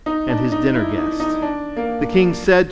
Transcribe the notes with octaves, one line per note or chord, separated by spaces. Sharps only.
D#4
D4
D#4
E4
D#4
D#4
D4
A#3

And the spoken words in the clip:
and his dinner guests. The king said